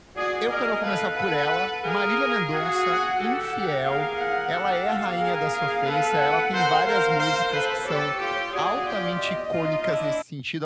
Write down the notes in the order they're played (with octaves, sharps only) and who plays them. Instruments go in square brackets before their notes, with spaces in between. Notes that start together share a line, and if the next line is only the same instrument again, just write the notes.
[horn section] F#4 G#4 [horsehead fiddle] D5
[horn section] G#4 A#4 [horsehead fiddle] D#5
[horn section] A4 B4 [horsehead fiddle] F5
[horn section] A4 B4 [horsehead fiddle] F#5
[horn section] G#4 A#4 [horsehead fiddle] F5
[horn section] F#4 G#4 [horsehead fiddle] F5
[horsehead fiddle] F#5
[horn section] G4 A4
[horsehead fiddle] F#5
[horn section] G#4 A#4 [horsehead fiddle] F5
[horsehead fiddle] F#5
[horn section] G4 A4
[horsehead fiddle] F5
[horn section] G#4 A#4
[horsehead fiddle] F5
[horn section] A4 B4
[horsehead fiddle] F#5
[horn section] A#4 C5 [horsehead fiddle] F#5
[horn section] A#4 C5 [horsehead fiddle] F5
[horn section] A#4 C5
[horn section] A4 B4 [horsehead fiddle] C5
[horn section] G4 A4 [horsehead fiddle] C#5
[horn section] F4 G4
[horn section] F#4 G#4 [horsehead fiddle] D5
[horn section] F4 G4
[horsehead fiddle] D#5
[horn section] D#4 F4
D4 E4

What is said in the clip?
Eu quero começar por ela, Marília Mendonça, Infiel. Ela é a rainha da sofrência, ela tem várias músicas que são altamente icônicas nesse sentido.